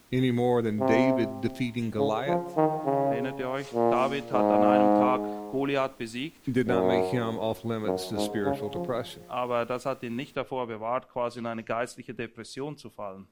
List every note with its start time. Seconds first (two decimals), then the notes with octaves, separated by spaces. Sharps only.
0.80 C3
1.98 C#3
2.27 F3
2.56 D#3
2.85 C#3
3.74 A#2
4.33 G#2
6.68 F#2
7.85 F#2
8.15 G#2
8.44 C#3
8.74 F3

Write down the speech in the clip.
Any more than David defeating Goliath Erinnert ihr euch? David hat an einem Tag Goliath besiegt, did not make him off limits to spiritual depression. aber das hat ihn nicht davor bewahrt, quasi in eine geistliche Depression zu fallen.